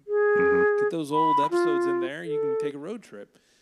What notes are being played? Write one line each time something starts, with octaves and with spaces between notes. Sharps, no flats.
G#4
B5
F4
A4